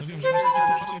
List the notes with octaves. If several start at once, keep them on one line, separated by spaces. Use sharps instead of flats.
C5
A5
B5
G#5